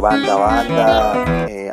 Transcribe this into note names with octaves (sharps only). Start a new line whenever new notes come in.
C#4
G4
G2
C#4
E3
F4
D#5
B3
E2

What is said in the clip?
banda a banda, eh,